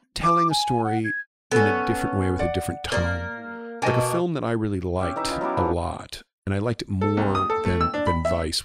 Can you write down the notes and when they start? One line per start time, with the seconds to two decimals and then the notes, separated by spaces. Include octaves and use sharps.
0.23 D6
0.51 G#5
0.84 F#5
1.05 G#6
1.51 B3 C#4 A4
2.39 D5 F#5
2.92 A#3 A#4 D5
3.82 B2 A#3 D#5 G#5 A5
5.00 C#4 G4 E5
5.16 E3 D#4 E5
5.29 D#4 F4
5.41 F#3 B3 E4 G4
5.57 E3 F3 F#4
7.01 A4
7.17 C2
7.35 D#6
7.50 A4
7.65 A3
7.81 E6
7.94 D4
8.07 B5
8.25 E5